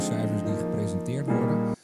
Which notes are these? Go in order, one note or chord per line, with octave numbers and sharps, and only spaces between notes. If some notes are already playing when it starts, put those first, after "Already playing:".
Already playing: D3 F3 G#3 C4 D#4
F3 A#3 D#4
A#2 G3 A#3 D#4 G#4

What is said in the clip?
cijfers die gepresenteerd worden.